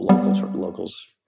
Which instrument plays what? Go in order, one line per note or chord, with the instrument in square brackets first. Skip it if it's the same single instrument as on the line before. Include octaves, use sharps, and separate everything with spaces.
[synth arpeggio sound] G3 B3